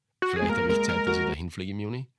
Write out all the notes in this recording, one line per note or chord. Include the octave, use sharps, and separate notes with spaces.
F#4
G#4
G#3
A#3 A#4
G#3 A#4
G#3 A#4
F#4 A#4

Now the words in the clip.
vielleicht habe ich Zeit, dass ich da hinfliege im Juni.